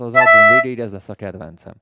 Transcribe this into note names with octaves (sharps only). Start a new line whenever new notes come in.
E5
A5
E5